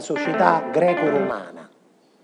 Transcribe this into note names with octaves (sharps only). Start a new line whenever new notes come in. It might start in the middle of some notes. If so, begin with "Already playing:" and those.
D4
C4
A3
C4
F4
D4
A3
G3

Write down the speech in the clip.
società greco-romana.